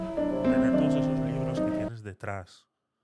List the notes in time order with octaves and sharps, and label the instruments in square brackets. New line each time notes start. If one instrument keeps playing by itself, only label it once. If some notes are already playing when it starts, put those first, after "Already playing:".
Already playing: [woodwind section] F#3 [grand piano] E4
[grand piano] D4
[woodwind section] C3
[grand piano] C4
[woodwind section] D#3 [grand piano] D4
[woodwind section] C3
[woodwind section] F#3 [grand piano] D#4